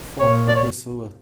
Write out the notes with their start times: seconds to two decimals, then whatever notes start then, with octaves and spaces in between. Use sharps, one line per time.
0.20 A#2 C#5
0.48 D5
0.55 C#5